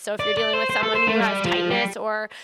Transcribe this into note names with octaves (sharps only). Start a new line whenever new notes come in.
D5
D5
C5
C5
A4
C5
A3
G3
F3
G3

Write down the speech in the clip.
So if you're dealing with someone who has tightness or